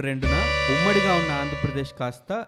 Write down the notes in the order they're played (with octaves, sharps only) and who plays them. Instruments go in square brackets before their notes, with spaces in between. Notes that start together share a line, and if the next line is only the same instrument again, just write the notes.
[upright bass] D2 [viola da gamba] B4 C#5 D5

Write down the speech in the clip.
రెండున ఉమ్మడిగా ఉన్న ఆంధ్రప్రదేశ్ కాస్త